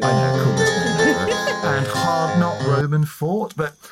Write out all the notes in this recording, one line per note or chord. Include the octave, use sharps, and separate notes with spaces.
C3 F4
F2
A4
G#3 G#4
G#4
F2 A4
G#3 G#4
G#2
C4 F4
G#2
C3